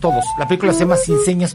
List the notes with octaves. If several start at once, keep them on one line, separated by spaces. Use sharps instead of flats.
F#5
A5
E4
C5
G#4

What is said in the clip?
todos. La película se llama Sin Señas